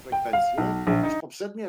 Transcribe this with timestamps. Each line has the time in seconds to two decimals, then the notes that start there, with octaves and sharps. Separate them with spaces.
0.12 G5
0.33 F5
0.58 B1
0.87 A#1
1.03 D#4